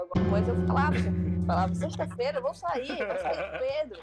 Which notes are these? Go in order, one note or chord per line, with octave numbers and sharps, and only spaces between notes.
F2 G#2 F3 F#3